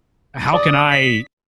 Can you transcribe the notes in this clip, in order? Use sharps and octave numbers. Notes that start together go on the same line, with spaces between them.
D5 D#6
B6